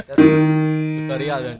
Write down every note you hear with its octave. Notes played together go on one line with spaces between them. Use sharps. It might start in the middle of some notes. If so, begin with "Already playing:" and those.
D#3